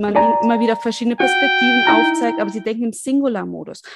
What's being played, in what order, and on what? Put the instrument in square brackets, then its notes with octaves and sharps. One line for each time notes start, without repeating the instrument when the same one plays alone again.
[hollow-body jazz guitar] D5 G#5 A#5
[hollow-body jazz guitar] F#4 [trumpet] G5
[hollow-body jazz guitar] D#4 E4 A#5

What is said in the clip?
man ihnen immer wieder verschiedene Perspektiven aufzeigt, aber sie denken im Singular-Modus.